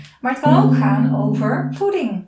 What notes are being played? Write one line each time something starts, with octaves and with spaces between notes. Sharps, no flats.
D3 B3 C4